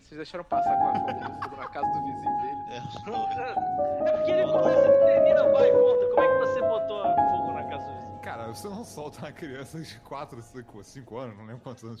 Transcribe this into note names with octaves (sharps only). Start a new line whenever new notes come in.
F5
G5
G#5
G#5
G#5
G5
F#5
D5
D#5
D#5
D#5
D#5
C5
C5
C#5
C#5
E5
D#5
D5
C#5
B4
B4
C5
E5
F5
G#5